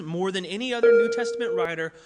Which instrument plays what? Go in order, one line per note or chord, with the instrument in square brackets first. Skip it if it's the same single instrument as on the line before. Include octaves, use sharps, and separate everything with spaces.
[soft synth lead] A#4